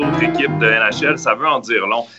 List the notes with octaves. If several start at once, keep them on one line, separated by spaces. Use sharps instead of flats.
C#2 C#3 E3 D#4
E4
F4
F4
G2 D#3
C2 C3 E3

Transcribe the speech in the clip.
autres équipes de NHL. Ça veut en dire long.